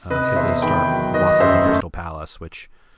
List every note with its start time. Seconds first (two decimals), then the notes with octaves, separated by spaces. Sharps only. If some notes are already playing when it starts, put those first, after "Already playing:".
0.10 C3 B4 D#5
0.36 E2 C5 E5
0.62 D#3 G5 B5
0.88 F#3
1.14 D#3 B4 D#5
1.40 F#2 C5 E5
1.65 A3